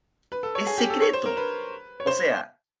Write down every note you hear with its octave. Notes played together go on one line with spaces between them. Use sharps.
B4
A4
C#5
G#4
G4
A4
C#5
C5
A#4
B4
C#5
C5